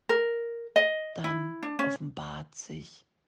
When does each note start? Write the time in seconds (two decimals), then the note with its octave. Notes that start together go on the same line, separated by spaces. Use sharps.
0.09 A#4
0.76 D#5
1.24 E4
1.63 D4
1.79 C#4